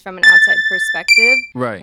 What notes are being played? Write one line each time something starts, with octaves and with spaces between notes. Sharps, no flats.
A6
D7